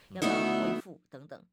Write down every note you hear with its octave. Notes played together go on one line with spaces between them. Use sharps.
D2 A3 B3 D#4 E4